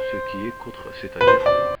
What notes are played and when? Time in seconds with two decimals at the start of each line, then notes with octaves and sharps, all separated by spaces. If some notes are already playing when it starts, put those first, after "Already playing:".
Already playing: C5
1.21 B4
1.27 C5
1.46 D5